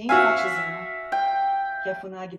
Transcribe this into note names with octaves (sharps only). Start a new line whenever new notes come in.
F#4 E5 F5 G#5
G5